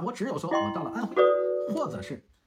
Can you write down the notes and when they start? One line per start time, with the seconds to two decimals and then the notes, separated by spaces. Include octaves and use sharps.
0.51 E4 D#5 G5 C6
1.17 F#4 A4 B4 D5 D#6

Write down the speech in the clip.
我只有说我到了安徽，或者是